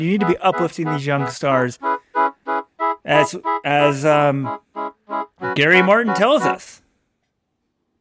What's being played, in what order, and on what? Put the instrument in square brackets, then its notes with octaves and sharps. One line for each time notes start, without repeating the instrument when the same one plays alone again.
[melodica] B3 G#4 B4 E5
B3 G#4 B4 E5
B3 G#4 B4 E5
B3 G#4 B4 E5
C#4 E4 G#4 B4
C#4 E4 G#4 B4
C#4 E4 G#4 B4
C#4 E4 G#4 B4
E4 G#4 E5
E4 G#4 E5
E4 G#4 E5
E4 G#4 E5
G#3 C#4 E4 G#4
G#3 C#4 E4 G#4
G#3 C#4 E4 G#4
G#3 C#4 E4 G#4
F#3 C#4 F#4 B4
F#3 C#4 F#4 B4
F#3 C#4 F#4 B4
F#3 C#4 F#4 B4